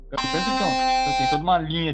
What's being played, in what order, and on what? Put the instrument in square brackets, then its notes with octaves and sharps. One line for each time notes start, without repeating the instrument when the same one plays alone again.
[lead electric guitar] G5 C6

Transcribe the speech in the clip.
Eu penso que então, tem toda uma linha